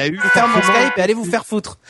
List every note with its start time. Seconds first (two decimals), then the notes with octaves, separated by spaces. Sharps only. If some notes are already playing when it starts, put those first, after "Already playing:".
0.19 C#4 F4 B4 F#5 F#6
0.41 D6
0.64 C#6
0.79 A5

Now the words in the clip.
je faire mon Skype et allez vous faire foutre.